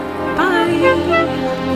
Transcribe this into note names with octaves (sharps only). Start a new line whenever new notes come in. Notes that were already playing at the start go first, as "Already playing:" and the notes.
Already playing: G3 C4 G4
C5
A4
C5
E5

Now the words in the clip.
Bye.